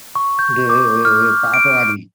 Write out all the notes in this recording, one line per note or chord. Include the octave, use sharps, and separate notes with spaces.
C#6
G6
D6
F6
D7